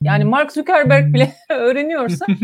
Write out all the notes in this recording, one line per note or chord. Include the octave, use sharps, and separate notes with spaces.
D3
D3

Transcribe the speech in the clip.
Yani Mark Zuckerberg bile öğreniyorsa